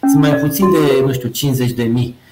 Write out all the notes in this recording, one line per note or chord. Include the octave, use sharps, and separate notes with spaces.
C#4
D5
F#4
B4